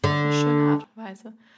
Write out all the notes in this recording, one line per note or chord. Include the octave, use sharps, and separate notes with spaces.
D3